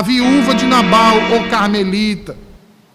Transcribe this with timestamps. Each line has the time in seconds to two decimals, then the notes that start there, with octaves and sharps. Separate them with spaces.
0.19 F#3 A3 A#3 D#4 E4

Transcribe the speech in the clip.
viúva de Nabal, o Carmelita.